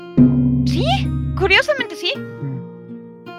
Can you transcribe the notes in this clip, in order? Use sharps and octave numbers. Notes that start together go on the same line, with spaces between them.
D1 C#3 B3 C4